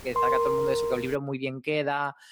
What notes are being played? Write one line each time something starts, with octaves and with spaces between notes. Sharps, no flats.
A#4 C6